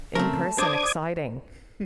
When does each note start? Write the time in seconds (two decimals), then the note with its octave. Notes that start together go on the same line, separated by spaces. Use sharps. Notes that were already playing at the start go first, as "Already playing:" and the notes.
0.15 C#3 A3 C4 A#4 A5
0.58 D4 C5 D5 D6 D#6 G#6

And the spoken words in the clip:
In person, exciting.